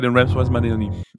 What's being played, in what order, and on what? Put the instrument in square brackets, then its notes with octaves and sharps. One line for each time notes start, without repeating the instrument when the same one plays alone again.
[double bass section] F1 [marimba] G2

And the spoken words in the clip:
den Rams weiß man ja nie.